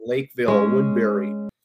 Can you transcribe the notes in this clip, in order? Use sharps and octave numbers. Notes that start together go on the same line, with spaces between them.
G#3 C#4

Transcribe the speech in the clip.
Lakeville, Woodbury.